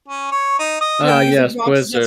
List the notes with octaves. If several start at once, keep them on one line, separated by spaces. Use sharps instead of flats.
C#4
C#5
D#4
D#5
G5